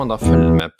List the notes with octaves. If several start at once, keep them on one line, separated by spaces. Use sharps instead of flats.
E2